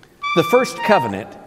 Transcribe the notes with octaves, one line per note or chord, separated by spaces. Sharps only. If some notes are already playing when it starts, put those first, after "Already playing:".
D6
A#5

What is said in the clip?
the first covenant